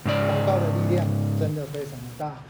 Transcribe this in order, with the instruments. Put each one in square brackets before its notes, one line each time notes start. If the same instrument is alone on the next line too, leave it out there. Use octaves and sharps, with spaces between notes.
[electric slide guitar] G#2 C#3 D5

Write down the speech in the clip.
祷告的力量真的非常的大。